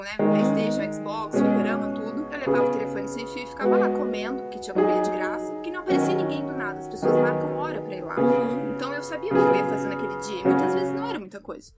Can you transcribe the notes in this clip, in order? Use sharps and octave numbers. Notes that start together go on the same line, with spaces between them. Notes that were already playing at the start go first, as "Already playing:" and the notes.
D#3 G#3 D#4
B2 G#3 C#4
C#3 B3 G#4
G#3 B3 F#4
F#3 D#4 G#4
D#3 F#3 C#4 F#4
D#3 F#3 B3 G#4
C#3 B3 G#4
C#3 F#3 B3 G#4
C#3 F#3 C#4 F#4